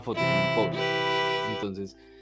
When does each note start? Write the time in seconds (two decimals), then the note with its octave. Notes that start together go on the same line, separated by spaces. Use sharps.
0.16 C3 E3 E4
0.75 E4 G4 B4